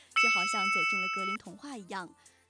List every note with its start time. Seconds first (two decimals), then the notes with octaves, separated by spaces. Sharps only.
0.16 E6 C#7 E7